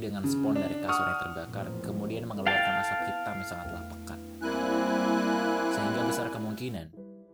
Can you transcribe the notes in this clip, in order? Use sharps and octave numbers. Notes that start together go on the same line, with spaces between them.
C#3
D4
F#5 C#6 D#6 F6
A1 F2 A#2
F5 G5 A5
G3 A#3 C4 E4 G#5 F#6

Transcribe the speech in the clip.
dengan spon dari kasur yang terbakar, kemudian mengeluarkan asap hitam yang sangatlah pekat. Sehingga besar kemungkinan,